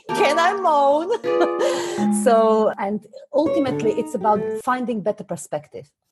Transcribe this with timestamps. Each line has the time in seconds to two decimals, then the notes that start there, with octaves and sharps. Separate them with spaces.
0.09 A#3 G4 A#4 A5
1.24 F4 G#4 B4 D5
1.98 G#3
3.46 C#5
3.67 D3
3.82 D#4
4.21 G4
4.35 A3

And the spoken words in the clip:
can I moan? so and ultimately it's about finding better perspective